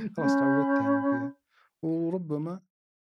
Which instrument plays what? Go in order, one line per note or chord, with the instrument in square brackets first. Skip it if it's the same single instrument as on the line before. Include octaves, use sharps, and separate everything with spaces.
[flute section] C#4 B5 G6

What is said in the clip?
خلاص تعودت يعني فيها. وربما